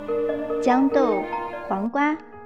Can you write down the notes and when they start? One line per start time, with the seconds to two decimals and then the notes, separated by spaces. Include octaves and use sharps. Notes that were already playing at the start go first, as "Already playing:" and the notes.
Already playing: D4
0.08 A#4
0.29 D#5
0.50 A#4
0.71 A#5
0.91 D#4 A#4
1.12 G5
1.22 F4
1.33 A#5
1.53 D5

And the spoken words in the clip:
豇豆、黄瓜、